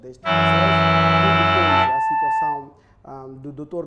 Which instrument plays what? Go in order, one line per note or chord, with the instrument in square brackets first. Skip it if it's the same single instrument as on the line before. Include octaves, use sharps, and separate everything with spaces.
[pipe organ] F#2 E4 [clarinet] E3
[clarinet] A5